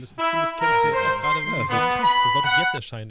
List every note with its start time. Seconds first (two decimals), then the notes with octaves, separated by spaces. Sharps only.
0.18 E4
0.60 A#4
0.93 C5
1.24 C6
1.69 B3
2.02 B5
2.44 F#5